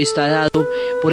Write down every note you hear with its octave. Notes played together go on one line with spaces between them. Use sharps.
A4
A4
B4